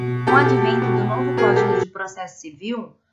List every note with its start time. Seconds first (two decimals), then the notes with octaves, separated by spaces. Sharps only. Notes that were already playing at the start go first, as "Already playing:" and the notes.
Already playing: B2
0.27 B2 G4 A4
0.82 B2
1.37 B2 G#4 A#4
1.56 G4 A4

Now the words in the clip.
com o advento do novo Código de Processo Civil